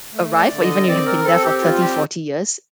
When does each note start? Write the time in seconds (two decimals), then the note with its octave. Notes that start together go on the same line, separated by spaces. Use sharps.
0.14 A3
0.38 D5
0.51 D3
0.62 D#5
0.87 C4 D5
1.06 A#4
1.24 C4 A4
1.43 G4
1.62 G3 F4
1.81 G4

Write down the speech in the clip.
arrived, or even you have been there for 30, 40 years.